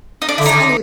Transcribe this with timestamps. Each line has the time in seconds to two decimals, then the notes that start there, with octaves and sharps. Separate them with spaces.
0.22 D#4
0.29 D4
0.38 D3 E4
0.46 D#4
0.51 D3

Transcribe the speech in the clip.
¡Sale!